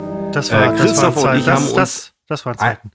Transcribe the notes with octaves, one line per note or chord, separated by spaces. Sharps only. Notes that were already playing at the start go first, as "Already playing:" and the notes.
Already playing: F#2 E3 G3 D#4
A2 E3 A3 E4
B2 A3 C4 D#4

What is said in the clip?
das war, äh, das Christoph waren und ich Zeit- haben das, uns das, das ein,